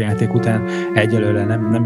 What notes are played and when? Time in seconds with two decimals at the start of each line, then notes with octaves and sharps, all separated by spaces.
0.09 F#3 A4
0.37 F4
0.89 G3
1.03 A3
1.16 A#3
1.29 A#3
1.43 A3 D#4
1.61 E4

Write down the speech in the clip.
játék után egyelőre nem, nem